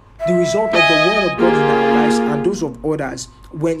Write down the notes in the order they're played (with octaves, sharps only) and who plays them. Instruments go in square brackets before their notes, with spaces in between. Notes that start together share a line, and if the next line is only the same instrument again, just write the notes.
[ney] E5
[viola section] D#5 G#5
[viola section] A#3 F4 G4 [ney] G#4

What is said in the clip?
the result of the word of God in our lives and those of others when